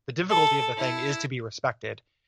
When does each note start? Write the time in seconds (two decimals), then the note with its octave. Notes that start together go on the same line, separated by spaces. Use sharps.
0.30 A4
0.78 E4